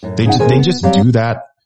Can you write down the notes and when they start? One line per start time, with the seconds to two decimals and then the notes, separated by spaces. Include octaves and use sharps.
0.03 F#2 A2
0.26 C#3 D#4 F#5
0.39 E2 C3 G#4 A#4 C5 G#5
0.58 B3
0.83 F#3 G3 C4 G4 F5